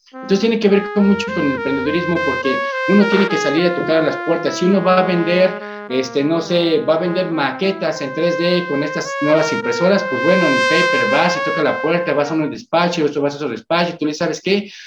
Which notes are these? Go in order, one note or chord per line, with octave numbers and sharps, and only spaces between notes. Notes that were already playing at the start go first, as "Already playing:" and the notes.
C4
G#4
A#4
C5
A#4
C5
C5
C#5
C5
A#4
G#4
F4
E4
G#3
G#3
A#3
G#3
G3
G#3
G#3
C4
E4
C5
C#5
A#4
A#4
C5
C#5
C5
C5
A#4